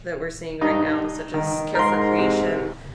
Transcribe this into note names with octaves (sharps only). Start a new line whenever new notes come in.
G2 D#4
D#3
G#2 A#4 C6
C3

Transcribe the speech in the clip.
that we're seeing right now, such as care for creation,